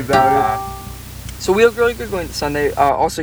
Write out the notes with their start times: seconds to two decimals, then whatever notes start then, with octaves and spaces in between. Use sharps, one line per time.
0.13 G4 A#5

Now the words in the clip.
about it. So we look really good going to Sunday. Uh, also,